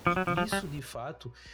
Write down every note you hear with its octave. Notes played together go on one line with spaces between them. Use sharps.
F3
F#3
F3
F3
G3